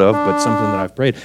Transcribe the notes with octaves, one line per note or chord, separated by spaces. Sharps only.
D4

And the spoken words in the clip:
of, but something that I've prayed.